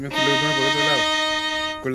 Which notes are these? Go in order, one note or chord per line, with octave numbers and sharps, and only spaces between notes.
D#4 D#5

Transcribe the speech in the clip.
me lo tomé por otro lado. Con